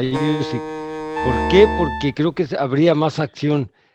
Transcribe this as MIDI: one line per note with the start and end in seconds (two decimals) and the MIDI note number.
0.14 1.87 51
1.17 2.12 38
1.17 2.08 81